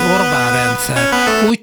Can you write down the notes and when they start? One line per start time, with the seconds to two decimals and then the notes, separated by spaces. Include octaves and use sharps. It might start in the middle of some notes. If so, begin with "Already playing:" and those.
Already playing: B3 B4
0.96 C#4 C#5
1.12 B3 B4
1.27 A3 A4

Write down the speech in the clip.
Orbán rendszer úgy